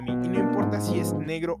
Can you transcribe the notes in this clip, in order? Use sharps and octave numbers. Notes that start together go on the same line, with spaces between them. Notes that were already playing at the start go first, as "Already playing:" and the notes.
B2
A#3 D4
G#2
F3 G#3 B3
D3